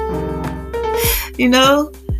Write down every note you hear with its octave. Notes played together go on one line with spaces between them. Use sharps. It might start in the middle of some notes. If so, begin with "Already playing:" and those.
Already playing: A4
F2 C3 D#3
A#4
A4
A#4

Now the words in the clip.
you know,